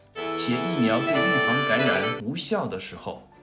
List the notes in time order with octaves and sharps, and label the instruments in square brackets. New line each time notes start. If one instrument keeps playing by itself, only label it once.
[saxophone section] E2 E3 E4 A4
E2 E3
A2 E3
E5
A2 E3 A4 D5
G2 D3
G2 D3 B4 E5
A4 D5
G4 B4
A4 D5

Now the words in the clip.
且疫苗对预防感染无效的时候，